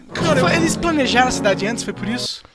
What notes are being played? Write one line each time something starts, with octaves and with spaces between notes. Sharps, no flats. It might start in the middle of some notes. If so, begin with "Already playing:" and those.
F2 C3 D#3 F#3 A3
F2 D3 F#3 A#3 C#4
B2 G#3 B3